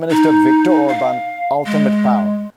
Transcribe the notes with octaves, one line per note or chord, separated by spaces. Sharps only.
D#4
F5
G#3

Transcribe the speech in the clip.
Minister Viktor Orban ultimate power